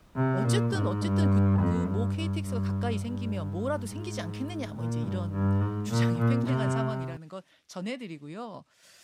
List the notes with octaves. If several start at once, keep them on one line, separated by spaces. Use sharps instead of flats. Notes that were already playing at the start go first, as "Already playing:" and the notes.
C3
A#2
G#2
G2
F2
G2
G2
G2
G2
G#2
A#2
G2
G2
G#2
A#2
A#2
C3